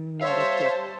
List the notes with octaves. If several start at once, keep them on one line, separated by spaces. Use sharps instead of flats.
G3 C5 C#5 E5 F5 A5